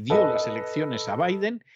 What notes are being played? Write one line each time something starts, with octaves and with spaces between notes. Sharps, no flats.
A4 B4 D#5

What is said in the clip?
dio las elecciones a Biden,